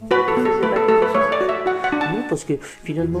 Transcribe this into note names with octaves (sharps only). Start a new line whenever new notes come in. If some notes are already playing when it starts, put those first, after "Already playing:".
Already playing: A3
F#4 B4
A4
B3
A4
A3 B4
A4
A3 A4
B4
A3 C#5
D5
F#4
E5
F#4 F#5
F#5
D4
A5